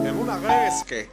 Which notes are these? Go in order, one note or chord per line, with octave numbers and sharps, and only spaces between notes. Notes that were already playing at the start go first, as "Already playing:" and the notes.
Already playing: C#3 E3 A3 E5
F#5 A5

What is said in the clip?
en una gresque.